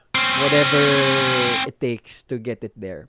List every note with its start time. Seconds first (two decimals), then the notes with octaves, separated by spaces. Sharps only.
0.15 C4 C#4